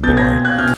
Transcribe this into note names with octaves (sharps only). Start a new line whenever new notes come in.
B2 G6 A6
G#6 A#6
F#6 G#6
B2 F6 G6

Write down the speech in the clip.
bolo, aj,